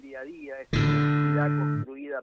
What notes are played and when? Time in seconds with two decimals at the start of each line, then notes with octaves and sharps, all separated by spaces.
0.73 A2 D3